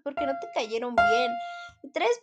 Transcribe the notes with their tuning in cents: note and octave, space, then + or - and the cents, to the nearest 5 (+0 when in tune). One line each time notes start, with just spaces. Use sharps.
F5 -25
F5 -5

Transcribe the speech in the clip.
porque no te cayeron bien. Y tres,